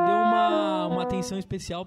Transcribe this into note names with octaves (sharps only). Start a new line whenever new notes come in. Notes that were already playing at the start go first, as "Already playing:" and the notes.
Already playing: F4
D#4
B3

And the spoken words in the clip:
deu uma, uma atenção especial